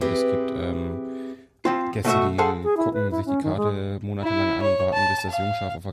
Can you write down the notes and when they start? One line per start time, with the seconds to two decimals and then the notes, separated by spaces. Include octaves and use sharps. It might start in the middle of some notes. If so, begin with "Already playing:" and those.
0.01 C4 E4 G4 G#4 B4
1.65 F3 C4 F4
2.05 B2 A3 F#4 E5
2.38 G#4 A4 C5 F5 F#5
2.64 G#4
2.77 E4
2.94 B4
3.11 E4
3.26 C#4
3.43 D#3
3.57 G#3
4.22 E4
4.62 C#5
4.93 A5
5.29 F5